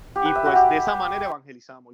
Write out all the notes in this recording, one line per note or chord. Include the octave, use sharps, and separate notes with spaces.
G4
B4
E5
F#4
G4